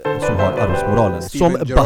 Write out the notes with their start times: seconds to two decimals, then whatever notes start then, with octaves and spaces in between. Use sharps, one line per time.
0.05 D3 A4 C5
0.22 B4 D5
0.28 E1
0.39 C5 E5
0.51 D2
0.57 B4 D5
0.69 C5
0.73 E1 G4 B4
0.96 D2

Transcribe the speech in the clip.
som har arbetsmoralen, Steven som Gerrard.